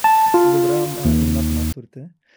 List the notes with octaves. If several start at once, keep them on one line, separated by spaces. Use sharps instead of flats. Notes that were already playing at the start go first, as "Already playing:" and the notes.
A5
F4
D#2